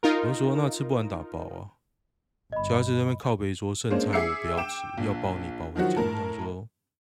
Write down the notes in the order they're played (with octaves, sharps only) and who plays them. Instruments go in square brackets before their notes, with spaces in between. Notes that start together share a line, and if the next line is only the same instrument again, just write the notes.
[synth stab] D#4 F4 A#4
[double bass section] G1 [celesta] D#5 B5
[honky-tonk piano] G#3 A#3 C#4 D4 C5
G#4 E5 D6 E6 C7 C#7
G5 D6 E7
A#1
D#3 F3 F#3 F#4
A2 A#4 A5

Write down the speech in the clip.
我就说，那吃不完打包啊。小孩子在那边靠北说，剩菜我不要吃，要包你包回家。我想说，